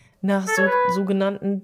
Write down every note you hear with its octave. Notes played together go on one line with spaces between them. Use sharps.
A4
C#5
B4